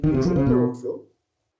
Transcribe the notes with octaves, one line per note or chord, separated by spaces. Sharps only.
D#3
C3
F3
C#3
B2